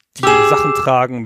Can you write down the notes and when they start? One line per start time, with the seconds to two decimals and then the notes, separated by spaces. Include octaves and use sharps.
0.23 G4 G#4 D6 E6 E7